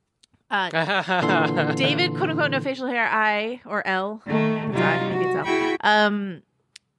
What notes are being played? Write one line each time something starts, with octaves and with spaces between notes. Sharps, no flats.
A#2 D3 E3 A4 C6
D#3 A3
C3 F#3 G3 D#4 F4
F#4
E4 F#4 G#4 G5 B5 C#6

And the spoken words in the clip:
Uh, David, quote unquote, no facial hair, I or L. I think it's I. Maybe it's L. Um,